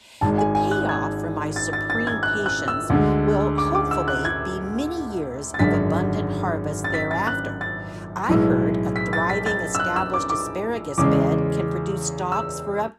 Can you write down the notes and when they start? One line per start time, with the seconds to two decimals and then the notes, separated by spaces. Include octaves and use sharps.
0.21 G#1 G#2 G#3 A5
0.38 G#5
0.55 G#5
0.71 F#6
0.89 G#6
1.56 A6
1.73 A6
1.90 A6
2.07 G#6
2.23 F#6
2.46 F#6
2.68 E6
2.90 D2 D3 G#3
3.58 D6
3.75 D6
3.91 E6
4.08 F#6
4.25 G#6
5.54 A6
5.59 G#1 F#2 D3 G#3 B6
6.84 A6
6.94 B6
7.11 A6
7.27 F#6
7.61 A6
8.29 B1 A2 E3 G#3
8.96 B6
9.13 A6
9.29 B6
9.46 A6
9.75 E6
9.80 F#6
9.96 E6
10.14 D6
10.30 D6
10.98 E2 C#3 G#3 D6
12.32 E6